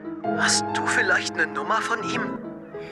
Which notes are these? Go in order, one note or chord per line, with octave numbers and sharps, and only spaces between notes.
G#2 E3 F5
G#5
A5
C6
E6
F2 C3 E3 E6
B5